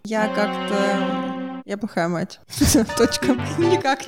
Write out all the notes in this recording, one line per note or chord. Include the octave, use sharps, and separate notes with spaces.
F#3 C4
D5 A#5 D#6 F#6 A6
B3 F#4
G2 D3 A3
A2 B3 G4 D5 F#5 A5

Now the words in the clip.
Я как-то... Я плохая мать. Точка. Никак,